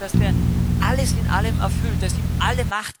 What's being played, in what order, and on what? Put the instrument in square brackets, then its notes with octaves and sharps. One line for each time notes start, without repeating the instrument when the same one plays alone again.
[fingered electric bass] E1 A#1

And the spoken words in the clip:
dass der alles in allem erfüllt, dass ihm alle Macht